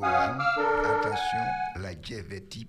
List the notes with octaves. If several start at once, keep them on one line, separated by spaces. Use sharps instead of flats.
B2 C#4 F5 F#5 G#5 D#6
F5 D6 E6 F6
D4 A4 A#4
F#5 G#5